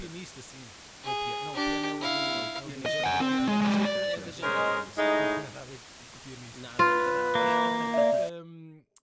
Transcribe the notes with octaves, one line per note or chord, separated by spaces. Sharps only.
G#4
D4 G4
E4 F5
D#5
F#5 G#5
C4
G#3
G3 G#3
D5
G#3 C#4 A#4 C5 D#5
A2 G#3 D#4
F4 B4
A#3
D5 E5